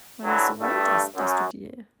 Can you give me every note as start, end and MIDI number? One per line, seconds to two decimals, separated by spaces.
0.24 0.48 45
0.24 0.48 50
0.24 0.48 52
0.24 0.48 54
0.61 1.02 43
0.61 1.02 57
1.15 1.45 42